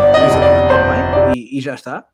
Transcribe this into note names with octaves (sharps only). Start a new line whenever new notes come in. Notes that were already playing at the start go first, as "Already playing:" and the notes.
Already playing: G1 D5
D#5
F2 C3
D5
G1 C5
C3 D5